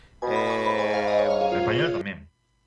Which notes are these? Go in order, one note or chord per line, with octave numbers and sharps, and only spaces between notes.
B2 G#5
B5
C#6
G#2 B5
G#5
F5
D#5
C#5
F5
G#4
F4